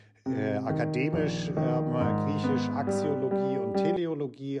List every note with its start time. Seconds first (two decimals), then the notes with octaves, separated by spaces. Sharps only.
0.26 C3
0.70 D#3
1.13 A#1
1.57 D#3
2.00 G#2
2.44 B3
2.87 G3
3.31 G3
3.75 G3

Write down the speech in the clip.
äh, akademisch ähm, griechisch Axiologie und Teleologie.